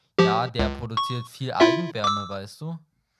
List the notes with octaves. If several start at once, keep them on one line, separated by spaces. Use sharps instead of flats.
F3 G4
C#2
C#6
E4 F4 E5
D6 E6